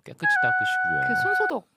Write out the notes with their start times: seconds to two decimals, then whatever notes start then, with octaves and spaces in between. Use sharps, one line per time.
0.24 G#5
0.36 F#5